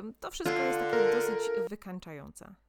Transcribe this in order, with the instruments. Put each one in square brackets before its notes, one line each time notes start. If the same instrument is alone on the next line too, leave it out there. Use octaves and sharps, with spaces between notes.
[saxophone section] D3 [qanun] F4
[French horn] A4 [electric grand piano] A#4